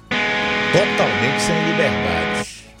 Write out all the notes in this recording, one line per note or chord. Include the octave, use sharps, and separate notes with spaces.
G#3 B3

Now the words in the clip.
totalmente sem liberdade.